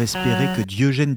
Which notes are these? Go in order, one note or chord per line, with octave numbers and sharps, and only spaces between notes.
F#3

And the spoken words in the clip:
espérait que Diogène